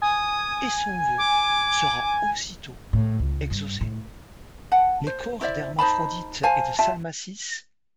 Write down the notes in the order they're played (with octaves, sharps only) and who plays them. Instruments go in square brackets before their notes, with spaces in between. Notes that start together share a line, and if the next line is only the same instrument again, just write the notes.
[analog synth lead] G#5 [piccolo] D#6
[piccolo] D6
[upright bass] A2
C#2
G2
A2
[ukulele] F#5 A5
C5
E4 C5 D5 E5
D#4 C5 A5 B5
C5 F5 G#5 A5
F4 G4 E5 A5